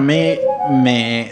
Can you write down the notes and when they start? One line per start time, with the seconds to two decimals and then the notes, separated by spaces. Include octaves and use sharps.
0.14 C#5
0.25 C#5
0.36 C5
0.48 G#5
0.59 F#5